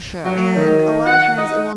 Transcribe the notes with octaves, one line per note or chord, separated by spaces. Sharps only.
F#3
D#3
F#5
D#4